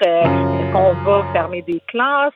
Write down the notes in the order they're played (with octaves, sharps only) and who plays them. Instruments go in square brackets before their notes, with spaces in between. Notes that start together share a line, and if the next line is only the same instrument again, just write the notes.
[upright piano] F#2 C#3 F3